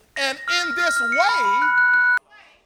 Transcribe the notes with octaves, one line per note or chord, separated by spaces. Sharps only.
A#6
A#6
F6
A#6
F6
F6
C#7
B5
B5
F#6
F#6
F#6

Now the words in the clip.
and in this way,